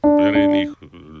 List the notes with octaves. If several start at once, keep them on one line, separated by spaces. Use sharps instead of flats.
D4
D4